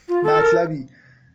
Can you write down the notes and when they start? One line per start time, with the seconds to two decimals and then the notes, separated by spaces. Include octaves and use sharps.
0.08 F4
0.23 A4
0.39 A#4